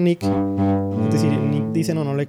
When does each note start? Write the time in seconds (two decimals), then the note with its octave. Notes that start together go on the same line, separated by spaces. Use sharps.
0.22 G2
0.58 G2
0.93 A2